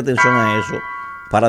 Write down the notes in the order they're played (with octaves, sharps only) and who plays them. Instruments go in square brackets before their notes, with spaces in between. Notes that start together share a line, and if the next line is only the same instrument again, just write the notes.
[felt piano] B5 C#6 F6 G6 B6 C#7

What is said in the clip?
atención a eso para